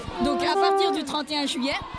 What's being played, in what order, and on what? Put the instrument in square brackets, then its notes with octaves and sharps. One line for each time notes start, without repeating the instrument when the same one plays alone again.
[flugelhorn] F4
G4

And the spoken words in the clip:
donc à partir du 31 juillet,